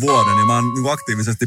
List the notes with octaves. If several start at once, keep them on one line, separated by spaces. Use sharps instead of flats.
C#5 C6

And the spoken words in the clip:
vuoden ja mä oon niin aktiivisesti